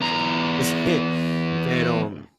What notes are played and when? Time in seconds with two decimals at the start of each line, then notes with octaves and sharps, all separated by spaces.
0.01 E2 A#5